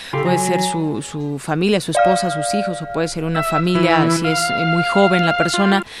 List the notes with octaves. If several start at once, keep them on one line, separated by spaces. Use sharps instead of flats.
C#3 F4 G4 A4
F#3 G#5
D5 F5 F6
E5
E3
F5
F4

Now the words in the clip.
puede ser su, su familia, su esposa, sus hijos, o puede ser una familia, si es eh, muy joven la persona,